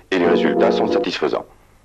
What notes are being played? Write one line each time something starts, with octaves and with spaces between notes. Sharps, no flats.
F#3 A#3 F4 G#4 B4
F#3 A#3 F4 G#4 B4
F#3 D4 F4 B4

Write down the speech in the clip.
et les résultats sont satisfaisants.